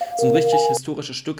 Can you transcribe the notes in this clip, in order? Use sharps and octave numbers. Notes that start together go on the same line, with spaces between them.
F5
A#4
F5
G#5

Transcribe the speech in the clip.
So ein richtig historisches Stück.